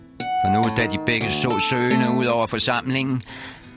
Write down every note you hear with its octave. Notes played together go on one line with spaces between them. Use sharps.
F#5
A2
D#3
D2
A4
A3